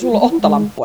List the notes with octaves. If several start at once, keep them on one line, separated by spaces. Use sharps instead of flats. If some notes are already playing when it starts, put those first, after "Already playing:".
F4
G#3
B3
E4
G#3